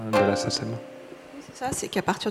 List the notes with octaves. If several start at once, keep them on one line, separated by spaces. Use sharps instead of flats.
C4 D4 F4 C5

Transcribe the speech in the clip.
de la SACEM. C'est ça, c'est qu'à partir